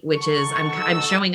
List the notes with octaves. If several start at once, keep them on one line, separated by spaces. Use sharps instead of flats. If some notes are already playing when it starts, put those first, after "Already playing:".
D#4 F#4 A4 C#6
E6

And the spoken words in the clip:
Which is I'm I'm showing